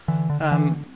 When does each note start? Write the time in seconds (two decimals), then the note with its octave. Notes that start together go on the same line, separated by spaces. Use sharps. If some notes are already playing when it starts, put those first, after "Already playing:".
0.08 D3 E3
0.30 D3
0.40 D3
0.52 E3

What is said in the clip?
Um,